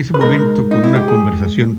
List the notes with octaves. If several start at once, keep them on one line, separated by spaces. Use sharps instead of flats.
B4
A#2 G#3 D#4 A#4
D#4
E4
G4
G#4